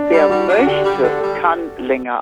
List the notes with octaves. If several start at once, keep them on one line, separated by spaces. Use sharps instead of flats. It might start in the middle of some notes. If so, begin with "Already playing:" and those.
Already playing: D4
G3
G3 F#4
D4
F#4
D3 G4
G3
D3 A4
G3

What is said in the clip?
der möchte, kann länger